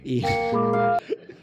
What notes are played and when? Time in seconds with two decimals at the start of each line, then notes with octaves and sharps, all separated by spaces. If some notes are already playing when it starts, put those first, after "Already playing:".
0.23 A#3 G5 C#7
0.52 A#2 G#3 G#4 B5 D6
0.73 F5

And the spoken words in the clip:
Y.